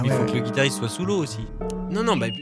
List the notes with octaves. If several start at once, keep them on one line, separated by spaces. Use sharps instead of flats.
G#2 G3 A3 D#4
A2
D1
F#3 A4